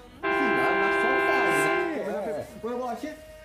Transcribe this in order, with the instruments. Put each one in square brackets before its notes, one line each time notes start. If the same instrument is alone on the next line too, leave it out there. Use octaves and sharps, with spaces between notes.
[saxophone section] E3 E4 F4 G4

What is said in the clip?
Assim, na, na suavidade, Sim, né? é. Quando a bolachinha.